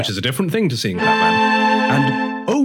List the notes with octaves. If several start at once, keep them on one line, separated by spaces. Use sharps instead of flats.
A3 C4 A5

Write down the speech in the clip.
which is a different thing to seeing Batman. And oh